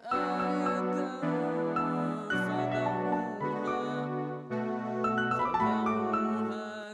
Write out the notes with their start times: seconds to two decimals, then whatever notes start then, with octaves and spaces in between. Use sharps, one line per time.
0.11 F#3 B3 D4 F#4 E6
0.40 E6
0.66 E6
1.21 E3 B3 D4
1.76 E6
2.30 B2 F#3 D4 F#4 F#6
2.58 E5
2.71 E5
2.86 A5
3.12 A5
3.40 D3 B3 F#4 B5
3.67 D6
4.50 B2 A3 F#4
5.04 E6
5.18 F#6
5.31 E6
5.39 B5
5.45 D6
5.54 A5
5.60 A2 A3 F#4 B5
5.86 D6
6.13 E6